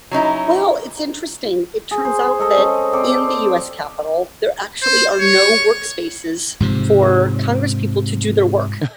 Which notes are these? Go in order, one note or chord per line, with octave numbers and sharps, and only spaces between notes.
F#3 C#4 D#4 E4
G#4
C5
G#3 A4 D#5
C#4 C5 C#5
C4 A4 C5 D5
C5
C#5
G#2 C3 F3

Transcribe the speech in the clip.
Well, it's interesting. It turns out that in the US Capitol, there actually are no workspaces for Congress people to do their work.